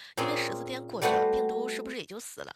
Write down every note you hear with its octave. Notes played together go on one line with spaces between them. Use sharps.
A#2 C4 C#4 G#4 C6
G3 A3 B3 F#4 C5